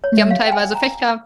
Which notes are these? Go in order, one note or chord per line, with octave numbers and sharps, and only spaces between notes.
C#5
E5
G4 C#5 F5
G5
G#5
A#5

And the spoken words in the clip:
Die mhm. haben teilweise Fächer,